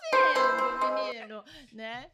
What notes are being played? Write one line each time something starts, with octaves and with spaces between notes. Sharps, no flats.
G3 C5
E3 C5
C4
G#3